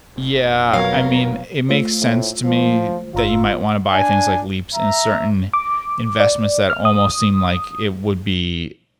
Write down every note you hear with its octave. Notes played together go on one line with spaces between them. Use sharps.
F1
B2 F#3 B3 A#4 C#5 F5
A3 F4 C5
A2
F3
G1 F4 A#5 E6
D4 G#5
E5 A#5
D6
D5
F6
D#6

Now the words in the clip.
Yeah, I mean, it makes sense to me that you might want to buy things like leaps in certain investments that almost seem like it would be